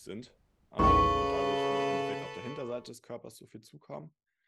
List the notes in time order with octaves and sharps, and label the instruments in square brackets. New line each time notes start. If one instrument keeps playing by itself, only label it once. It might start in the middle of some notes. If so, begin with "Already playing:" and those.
[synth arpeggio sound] A1 D#2 [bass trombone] C#3 [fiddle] A4 B4 [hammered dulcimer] C#6